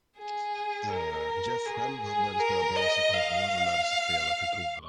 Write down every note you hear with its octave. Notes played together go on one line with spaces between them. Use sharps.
G#4
A#4
G#4
G#4
A#4
D#5
F5